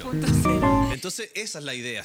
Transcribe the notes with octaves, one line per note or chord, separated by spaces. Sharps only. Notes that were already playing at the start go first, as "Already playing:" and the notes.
D#3
D#2 G#2 B2 D#3
F#3 D#4 D6
G1 A2 C#4 A5 C6